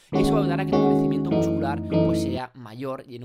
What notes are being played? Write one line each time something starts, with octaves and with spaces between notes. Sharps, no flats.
D#2 D#3 G#3 C#4 F#4
D#2 D#3 G#3 C#4 F#4
F#2 E3 A3 D#4
F#2 E3 A3 D#4